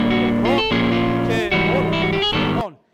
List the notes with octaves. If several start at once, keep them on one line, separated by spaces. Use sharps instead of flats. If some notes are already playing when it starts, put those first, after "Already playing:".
Already playing: A#2 G3 A#3 D4
F#4
F4
A4
A#2 F3 A#3 C#4 G#4
F4
G#2 E3 G3 F#4
E4
F#4
G4
G#4
G#2 D#3 G3 B3 A4